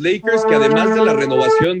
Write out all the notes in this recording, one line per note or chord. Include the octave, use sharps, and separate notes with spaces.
A3
A4